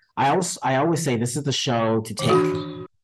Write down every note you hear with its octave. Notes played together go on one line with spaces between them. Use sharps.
D#3
E3
F#4
D4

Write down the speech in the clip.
I also I always say this is the show to take Yeah.